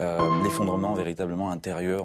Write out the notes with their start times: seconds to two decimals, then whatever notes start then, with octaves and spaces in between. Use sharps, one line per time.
0.19 E3 C6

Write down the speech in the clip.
euh, l'effondrement véritablement intérieur.